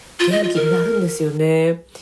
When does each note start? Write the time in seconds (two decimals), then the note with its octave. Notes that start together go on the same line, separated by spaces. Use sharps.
0.20 F4
0.32 D#5
0.43 F4
0.55 A#4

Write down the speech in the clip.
元気になるんですよね。